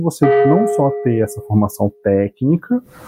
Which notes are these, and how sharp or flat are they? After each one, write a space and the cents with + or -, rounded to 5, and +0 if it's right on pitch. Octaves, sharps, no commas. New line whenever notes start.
G#4 +0 F5 +0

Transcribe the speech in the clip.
você não só ter essa formação técnica